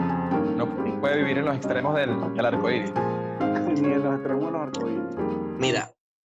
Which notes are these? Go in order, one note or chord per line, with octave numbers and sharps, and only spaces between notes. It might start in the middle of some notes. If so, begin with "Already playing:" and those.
Already playing: F2 C#3 F3 C4 A#5
G#5
G2 D#3 A#3 C#4 G5
G#2 G3 C4
G2 F3 G#3 C#4
G2 G3 C#4 D#5
G5
A#2 G3 C#4
G2 F3 G#3
A#2 F3 G#3 G#5
G#2 D#3 G#3 C4 F5
C#3 G#3 C#4 C#5
C#3 G#3 C4 G#4
G#2 F3 A#3 C#4
F4
F2 D#3 G3 A#3 G#4
C3 D#3 G4